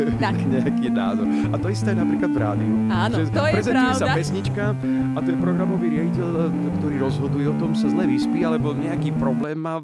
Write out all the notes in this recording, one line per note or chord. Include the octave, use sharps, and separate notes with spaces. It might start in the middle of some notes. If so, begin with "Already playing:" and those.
Already playing: A#3
A2
F3
A#3
A#3
A#3
A3
D4
A2
A2
A3
D4
D4
A2
A3
A2
A2
A2
G2
G2
C4
G2
D3
G2
C3
C3
C4
C3
C4
F3
A#3
A#3
F3
C3
F3
D4
G2
G2
D3
D3
A3
A3
D4
D4
A#3
A#3
C3
D4
D#3
A#3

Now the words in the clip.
tak. nejaký názor. A to isté napríklad v rádiu. Áno, že to je prezentuje pravda. sa pesnička a ten programový riaditeľ, ktorý rozhoduje o tom, sa zle vyspí, alebo nejaký problém má